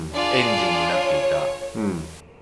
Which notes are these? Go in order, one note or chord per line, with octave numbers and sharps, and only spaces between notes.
D4 F4 G#4 D5
C#5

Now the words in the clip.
エンジンになっていた。うん。